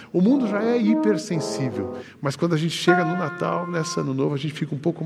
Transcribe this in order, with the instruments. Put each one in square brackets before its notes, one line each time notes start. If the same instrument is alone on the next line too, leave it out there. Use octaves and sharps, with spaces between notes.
[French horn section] G#2 D#3 E3 F#3 G#3
D#4
A2 C3 G#3 E4 A4
G#2 C3 B3 F#4
[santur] F4